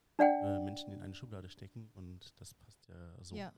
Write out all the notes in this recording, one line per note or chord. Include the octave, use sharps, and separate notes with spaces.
D4 D5 F#5 G5